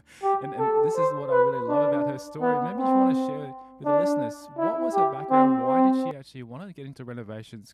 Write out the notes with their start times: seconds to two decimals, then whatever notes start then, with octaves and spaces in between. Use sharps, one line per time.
0.23 G4
0.59 A4
0.96 C5
1.32 B4
1.69 D4
2.41 B3
2.77 C4
3.85 D4
4.58 E4
4.94 G4
5.31 C4
5.66 C4